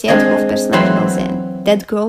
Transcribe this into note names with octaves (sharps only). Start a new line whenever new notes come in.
G#3 C4 D4 G#4 D#5
E3 F#3 C4 C5 B5 C6